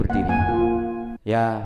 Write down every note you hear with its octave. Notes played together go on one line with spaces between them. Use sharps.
A#3 F#5
A#3 G#5
F4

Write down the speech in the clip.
berdiri. Ya